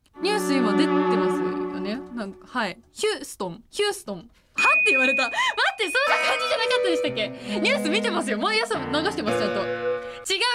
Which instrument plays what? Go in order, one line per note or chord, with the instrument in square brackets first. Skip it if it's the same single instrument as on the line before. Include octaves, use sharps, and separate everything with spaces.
[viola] F#3 D4
[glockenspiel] D#7
[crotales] D#7
[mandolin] B3 D#4 E5 [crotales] E6 C#7
[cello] B4 D5
C3
G#3 B3
G#3
[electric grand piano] F2 D3
[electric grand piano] A#2 C#5 F5 [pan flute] B4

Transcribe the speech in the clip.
ニュース今出てますよね？なんか、はい。ヒューストン、ヒューストン。は？って言われた。待って、そんな感じじゃなかったでしたっけ？ニュース見てますよ。毎朝流してます、ちゃんと。違う